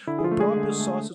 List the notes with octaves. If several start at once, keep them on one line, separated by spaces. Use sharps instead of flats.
D3 E4
G#4
F3 F4
A3
G#3 G#4
D3
A3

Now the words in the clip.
O próprio sócio